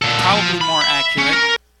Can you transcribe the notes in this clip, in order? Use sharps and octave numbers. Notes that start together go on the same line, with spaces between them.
A#2 A4
F3
B5
E5
C#4
A#4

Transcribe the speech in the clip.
probably more accurate.